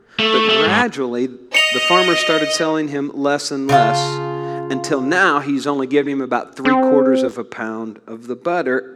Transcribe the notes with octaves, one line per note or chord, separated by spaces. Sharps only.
A3
A3
G#2
D#5 C#7 F7
C#3 D4 F4 A5
C4